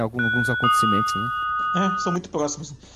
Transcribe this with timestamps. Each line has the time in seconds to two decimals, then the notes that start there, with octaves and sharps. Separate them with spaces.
0.19 F#6
0.64 D#6